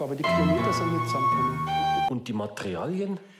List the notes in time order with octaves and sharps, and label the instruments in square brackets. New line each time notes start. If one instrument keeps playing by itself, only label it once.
[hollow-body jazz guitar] F2 B5 C6 [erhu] E5
[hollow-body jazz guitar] A#2 B4 [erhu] C#6
[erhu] C#6
[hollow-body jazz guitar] D#2
[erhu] G5